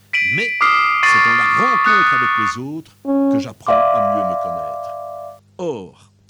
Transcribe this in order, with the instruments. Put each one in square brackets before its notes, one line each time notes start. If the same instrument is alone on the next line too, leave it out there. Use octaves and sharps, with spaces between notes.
[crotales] B6 D7 D#7 F#7
D6 D#6 F6 C7
C#6 A6 C7 D#7 F#7
D#6 F#6 C#7
[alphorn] C#4
[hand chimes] D5 E5 F5 C6 D6